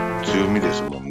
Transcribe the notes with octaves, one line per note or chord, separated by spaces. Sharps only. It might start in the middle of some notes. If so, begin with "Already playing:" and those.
Already playing: F3 A3
A2
B2 G#3
B2
B2 G#3